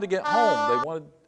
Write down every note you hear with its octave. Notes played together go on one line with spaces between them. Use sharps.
D4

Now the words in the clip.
to get home. They wanted